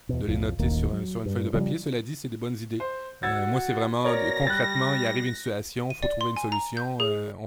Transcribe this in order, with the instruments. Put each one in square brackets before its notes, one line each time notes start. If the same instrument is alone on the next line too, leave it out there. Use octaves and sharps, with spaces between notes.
[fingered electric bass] E2 B2
B1 F2
D#1 A1 D#2 A#3
F#3
G2
C#3 F3 G3
[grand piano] C5
[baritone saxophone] F#4 [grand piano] E6 G#6 A6
[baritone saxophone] B2 [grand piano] A#4 C#5 D5 [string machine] A#6
[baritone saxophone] G3 [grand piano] F#6 A6
[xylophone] D#7
D5
C6
G#5
A#5
G6
G#4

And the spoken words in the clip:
de les noter sur, un, sur une feuille de papier. Cela dit, c'est des bonnes idées. Euh, moi, c'est vraiment concrètement, il arrive une situation, faut trouver une solution, euh, on